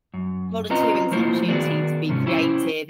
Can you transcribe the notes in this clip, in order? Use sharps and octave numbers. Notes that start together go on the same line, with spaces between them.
F#2
C4 C#4 F4 B4 D#5 A#5
F3 A3 A#3 E4 F4 C5
D#3 B3 F#4 G#4 A#4 D5
G#2 C3 F3 C#4
C#4 E4 G4 C5